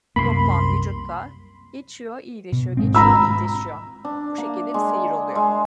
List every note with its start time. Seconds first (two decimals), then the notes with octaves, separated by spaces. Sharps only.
0.16 C2 F#2 A#3 B5 C6
2.52 B2
2.77 G#1 G#3 C4
2.95 A#5 B5 E6
4.05 D4
4.38 A#3
4.74 G#3
5.35 G#3